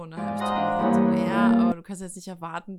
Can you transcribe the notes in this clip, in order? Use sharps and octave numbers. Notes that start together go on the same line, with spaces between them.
G#2 F4 D5
C5 D#5 F5 F#5 A#5 C6
D4
E2 G2 A#3 E4 C#5
A#3 F4 A4